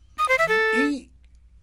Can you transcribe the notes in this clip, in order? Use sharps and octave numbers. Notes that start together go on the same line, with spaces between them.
D#6
C5
E5
A4